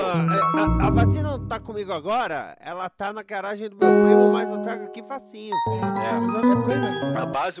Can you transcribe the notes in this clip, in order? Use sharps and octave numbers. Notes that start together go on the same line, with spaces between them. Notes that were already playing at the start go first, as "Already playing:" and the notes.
E3
E6
C#6
D#4
A#1
C3
G2
G#3 F#4
A#5
A2
G3
B5
A#3
D#6
B3
A#2
G4
G#5
C#3
E3